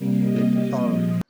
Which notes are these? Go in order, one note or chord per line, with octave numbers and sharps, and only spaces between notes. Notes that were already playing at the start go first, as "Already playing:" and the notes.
Already playing: C3 G3 A#3
D#5
A#2 F3 G#3